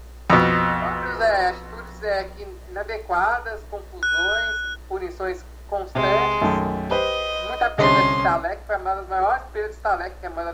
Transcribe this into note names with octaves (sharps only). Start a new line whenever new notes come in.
F2 B2
F#6
C3 G#3
F#2 D#3 A3
G4 B4 C5 D#5
C2 D3 C#4 D#5 C6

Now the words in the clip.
Várias é, atitudes é, que inadequadas, confusões, punições constantes, muita perda de Starlek, foi uma das maiores perdas de Starlek que é a mãe